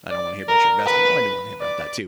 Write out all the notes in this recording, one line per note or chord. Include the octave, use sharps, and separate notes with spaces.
D5
A#4
B4
D5